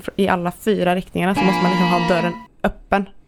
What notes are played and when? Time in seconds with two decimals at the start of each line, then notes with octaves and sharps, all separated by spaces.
1.37 F3 A#3 D4 G#5 B5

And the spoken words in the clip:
i alla fyra riktningarna så måste man liksom ha dörren öppen